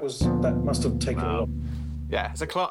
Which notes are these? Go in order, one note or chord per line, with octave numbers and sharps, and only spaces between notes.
D2 A#2 F3 B3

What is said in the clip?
was that must have taken wow. a lot Yeah, it's a, cl-